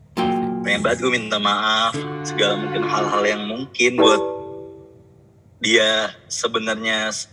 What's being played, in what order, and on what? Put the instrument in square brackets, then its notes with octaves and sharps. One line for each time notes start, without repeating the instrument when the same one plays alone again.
[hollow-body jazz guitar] A#2 F#3 F4 G5
[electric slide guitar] D3 [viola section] F4 F#4 F#5
[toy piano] E4 G4 A4 B4 D5 A5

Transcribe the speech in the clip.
ngerti. pengen banget gue minta maaf segala mungkin hal-hal yang mungkin buat dia sebenarnya